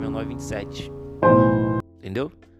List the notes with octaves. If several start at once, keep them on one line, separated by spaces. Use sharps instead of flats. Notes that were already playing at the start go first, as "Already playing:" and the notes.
Already playing: E2 C#3
B1 A2 E3 C5